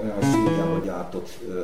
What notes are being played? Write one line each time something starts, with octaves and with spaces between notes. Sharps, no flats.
C#3
E4
E3